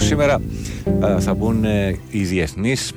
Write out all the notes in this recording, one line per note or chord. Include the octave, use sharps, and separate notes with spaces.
G1 D2 G#2 F3
E1 A1
C2 G2 F3 G3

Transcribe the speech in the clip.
σήμερα ε, θα μπουν ε, οι διεθνείς